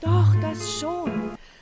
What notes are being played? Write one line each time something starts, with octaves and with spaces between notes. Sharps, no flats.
G#2
A3 F4
G#4
G#3 A3 F4 G#4 B4 E5